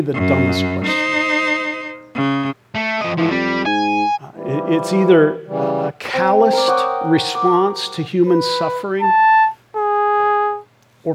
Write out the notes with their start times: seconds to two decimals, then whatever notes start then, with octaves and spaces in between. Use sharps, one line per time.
0.14 F#2
0.85 D#4 C5
2.15 C#3
2.75 A3
3.01 F3 D#5
3.18 G#2 E3 F3
3.31 F2 G3
3.66 G#2 G#5
4.36 E3 F3 G3
5.47 C#3 E3 G3
6.14 C4
6.53 A#4 D5
6.68 C#5 F#5 G5 D#6
7.35 D6
8.27 B4
9.02 A5
9.77 G#4